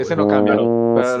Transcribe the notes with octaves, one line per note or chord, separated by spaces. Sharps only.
G#2
A#2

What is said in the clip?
ese, no cambia. Claro. Pero Sí.